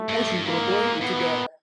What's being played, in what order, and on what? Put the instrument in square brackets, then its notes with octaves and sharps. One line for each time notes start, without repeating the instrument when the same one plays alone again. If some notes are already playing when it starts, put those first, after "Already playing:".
Already playing: [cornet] A3
[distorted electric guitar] G2
G2
[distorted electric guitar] G#2 [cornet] A#3
[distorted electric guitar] A2 [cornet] B3
[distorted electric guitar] A#2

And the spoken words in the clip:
очень крутой, у тебя